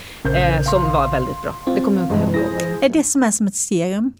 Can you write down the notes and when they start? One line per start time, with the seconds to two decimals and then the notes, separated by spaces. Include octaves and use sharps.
0.25 A#1 C#3 A#4 C5 G6
0.66 F5 C6
1.67 C4 F4
2.10 G2 C3 G#3
2.34 E4 G#4 C5 A#6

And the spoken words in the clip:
Eh, som var väldigt bra. Det kommer jag inte heller ihåg vad det hette. Är det som är som ett serum?